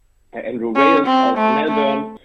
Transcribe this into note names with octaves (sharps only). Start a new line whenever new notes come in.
C#4
C4
A3
A3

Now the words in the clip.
Andrew Wales aus Melbourne